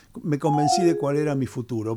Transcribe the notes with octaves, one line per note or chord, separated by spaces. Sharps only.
G#5
F#5
F5
F4
G#4